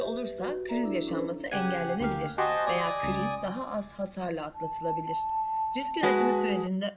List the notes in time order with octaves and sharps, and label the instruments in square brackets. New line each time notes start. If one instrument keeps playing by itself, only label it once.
[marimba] G4 B4 E5
F#4
A4 D5 E5 A#5
D4 E4 A4
C#4 D4 A4 B4 C5
[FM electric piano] C#3 G#5 [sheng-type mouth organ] G4 F#5
[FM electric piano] D2 A#3 F5 [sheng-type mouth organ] G4
[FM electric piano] F#4 G4 C5 [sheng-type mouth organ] D#5 G#5 A5
[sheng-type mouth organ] D5 G#5 D#6
[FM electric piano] C#2
[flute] A5
[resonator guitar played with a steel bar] G#3 F#4 B4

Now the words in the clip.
olursa kriz yaşanması engellenebilir veya kriz daha az hasarla atlatılabilir. Risk yönetimi sürecinde